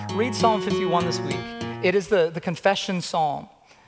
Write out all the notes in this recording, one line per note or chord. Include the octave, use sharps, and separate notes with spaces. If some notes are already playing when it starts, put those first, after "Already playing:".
Already playing: G#2
F#3
F#3
F#3
A#2
A#3
A#2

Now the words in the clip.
Read Psalm 51 this week. It is the, the confession psalm